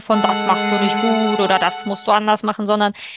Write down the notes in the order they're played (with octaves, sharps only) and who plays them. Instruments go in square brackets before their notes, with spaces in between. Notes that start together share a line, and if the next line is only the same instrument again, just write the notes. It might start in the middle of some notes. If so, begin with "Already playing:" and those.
[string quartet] G#3 [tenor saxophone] A4 [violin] F#5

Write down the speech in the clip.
von, das machst du nicht gut oder das musst du anders machen, sondern